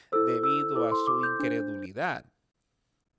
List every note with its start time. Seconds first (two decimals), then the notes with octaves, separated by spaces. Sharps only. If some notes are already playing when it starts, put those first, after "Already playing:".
0.12 E4 A4 C5 E6
0.44 E6
0.75 E4 A4 C5 D6
0.92 C6
1.07 D6
1.23 G6
1.39 D4 C5